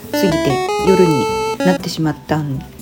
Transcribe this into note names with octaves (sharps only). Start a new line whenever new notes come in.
D4
E4
F#4
G#4
A4
C#4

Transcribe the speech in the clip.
過ぎて夜になってしまったん